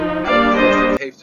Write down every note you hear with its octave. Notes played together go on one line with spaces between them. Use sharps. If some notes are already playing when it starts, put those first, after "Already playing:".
Already playing: F3 D#4
G3 A#3 D4 D5 F5
C5 D#5